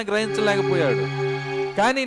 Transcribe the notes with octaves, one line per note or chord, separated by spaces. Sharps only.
C#3 G4 G#5 C#7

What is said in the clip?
గ్రహించలేకపోయాడు. కానీ